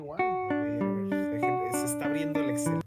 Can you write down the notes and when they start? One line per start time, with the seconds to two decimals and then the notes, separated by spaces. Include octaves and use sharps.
0.19 F#4
0.50 D4
0.81 G3
1.12 D4
1.43 F#4
1.74 D4
2.05 D4
2.35 D4
2.66 E3